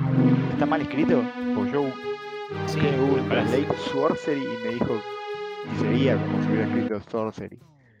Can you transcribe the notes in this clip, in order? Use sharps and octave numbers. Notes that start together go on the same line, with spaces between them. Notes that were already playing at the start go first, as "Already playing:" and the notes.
Already playing: F2 C3 D#3
B3
D4
B3
G#4
G2 D#3 G4
G#4
B4
B4
G#4
G#2 D#3 B3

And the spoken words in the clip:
¿Está mal escrito? Porque yo busqué Sí, en Google Translate Sorcery y me dijo que sería como si hubiera escrito Sorcery.